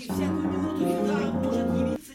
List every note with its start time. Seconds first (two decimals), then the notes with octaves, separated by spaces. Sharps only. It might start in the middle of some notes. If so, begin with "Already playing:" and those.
0.09 F#2
0.27 D#4
0.45 F#2
0.63 D#4
0.80 F3
0.98 G#3
1.16 F#1
1.34 F2
1.52 A#3
1.69 F2